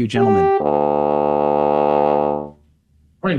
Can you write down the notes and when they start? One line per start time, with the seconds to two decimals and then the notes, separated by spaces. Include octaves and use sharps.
0.16 G4
0.60 D2